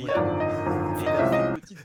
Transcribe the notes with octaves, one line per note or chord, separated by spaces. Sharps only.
C#5
G#1 F#2 D3 F3 D5
D#5
G#1 F#2 D3 F3
D#5
C2 C3 F3 G#3 C#4 E5
D#5